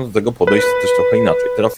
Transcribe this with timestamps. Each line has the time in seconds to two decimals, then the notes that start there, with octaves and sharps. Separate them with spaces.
0.47 B4